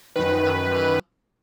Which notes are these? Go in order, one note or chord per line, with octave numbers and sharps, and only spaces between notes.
F#2 D#3 B4